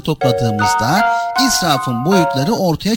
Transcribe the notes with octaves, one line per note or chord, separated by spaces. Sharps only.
A#4 C#5 F#5
F#5 A#5 D#6 F#6
F5 A#5 F6
F#5 C6 F#6
F#5 C6 D#6
C#5 F5 A#5 F6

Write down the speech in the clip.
topladığımızda israfın boyutları ortaya